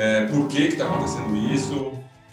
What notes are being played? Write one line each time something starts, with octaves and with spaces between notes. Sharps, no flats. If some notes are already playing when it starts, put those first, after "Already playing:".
Already playing: A#2 G3 B5
G2 D#3 G3
E2 C#3 E3 G3 A#5 C#6
G#2 D#3 G3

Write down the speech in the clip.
É, por que está acontecendo isso?